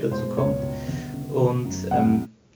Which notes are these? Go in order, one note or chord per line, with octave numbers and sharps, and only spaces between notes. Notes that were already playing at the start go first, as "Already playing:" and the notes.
Already playing: G#3
B2 C5
C#2 C#5
B2
G1
C#3
G1
F#2
C2 F#5